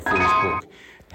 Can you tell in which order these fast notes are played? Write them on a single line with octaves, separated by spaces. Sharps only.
G#6 D#6 D#7 C#7 C6